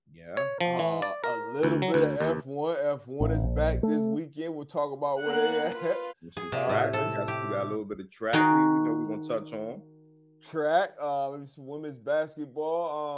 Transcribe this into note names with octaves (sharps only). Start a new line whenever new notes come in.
C#5
F3
E3
D5
A#4
D2
F#3
D2
D#2
A1
A#1
A3
A#3 B3 C#4 F#5 F#6
F4 B4
G#4
C3
A2
A4
G4
D#3 D#4 F#4 G#4 G5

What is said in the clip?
Yeah. Uh, a little bit of F1. F1 is back this weekend. We'll talk about where they at. With some uh, track. Uh, we, got, we, got, a little bit of track. We, we know we're gonna touch on track. Uh, maybe some women's basketball.